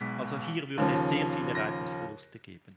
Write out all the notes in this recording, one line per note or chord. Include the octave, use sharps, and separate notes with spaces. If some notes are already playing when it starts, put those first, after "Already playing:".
Already playing: B1 B2 G#3 B6
D#2 C#3 F3
A#6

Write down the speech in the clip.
Also hier würde es sehr viele Reibungsverluste geben.